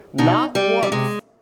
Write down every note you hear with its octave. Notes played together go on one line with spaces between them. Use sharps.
B2 D#4
G3
G3
C3 G#3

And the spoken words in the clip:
Not once